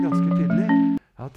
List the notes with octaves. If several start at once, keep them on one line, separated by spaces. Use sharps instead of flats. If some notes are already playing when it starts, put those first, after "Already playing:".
Already playing: C#4
F3
F3
A3
C#4